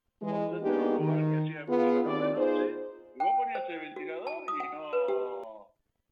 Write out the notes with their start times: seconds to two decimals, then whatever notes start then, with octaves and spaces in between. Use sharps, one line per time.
0.22 E3 G#3
0.61 G#3 A#3 B3 D4 D#4 G4
0.98 D#3
1.68 B3 F4 G#4
2.05 D#2 C4 D5
2.36 B3 D#4 F4 G#4 C5
3.20 G5
3.55 C5
3.96 F#4
4.27 A5
4.48 D#6
4.60 F#5
4.93 B4
5.08 G4